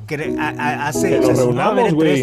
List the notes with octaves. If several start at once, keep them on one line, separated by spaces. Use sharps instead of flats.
B2 D#4 F#4
B2
B2 E4 G#4
E4
D#4 F#4
B2